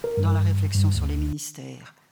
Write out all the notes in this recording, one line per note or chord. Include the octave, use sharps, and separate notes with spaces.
A#4
G2
G2
D2